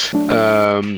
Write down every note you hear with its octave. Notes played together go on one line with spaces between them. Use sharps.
F#3 A3 D4